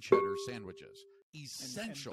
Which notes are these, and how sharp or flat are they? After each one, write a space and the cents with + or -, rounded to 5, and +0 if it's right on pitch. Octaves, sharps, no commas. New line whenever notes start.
G4 +15